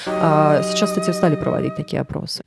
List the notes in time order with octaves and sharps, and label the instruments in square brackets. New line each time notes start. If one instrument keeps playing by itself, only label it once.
[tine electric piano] F#3 D#4 G4 [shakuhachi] D#5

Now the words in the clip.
А сейчас, кстати, стали проводить такие опросы.